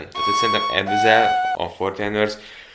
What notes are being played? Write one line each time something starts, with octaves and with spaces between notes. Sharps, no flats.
C#6
F#5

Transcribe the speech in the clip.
Tehát hogy szerintem ezzel a 49ers